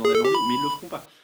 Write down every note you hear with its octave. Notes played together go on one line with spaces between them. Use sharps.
G#4
A4
G4
B5